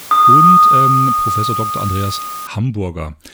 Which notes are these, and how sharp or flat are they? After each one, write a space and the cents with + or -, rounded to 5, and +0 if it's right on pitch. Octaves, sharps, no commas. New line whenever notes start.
D#6 -15